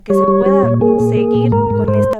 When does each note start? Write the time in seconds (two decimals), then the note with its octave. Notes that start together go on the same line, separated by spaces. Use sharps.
0.10 G3 C#5
0.28 G3
0.46 G3
0.63 A#2
0.81 A#3 G#4
1.00 A#2
1.17 A#3
1.35 A#2
1.52 G#2 A#4
1.70 G#2
1.88 G#2 C5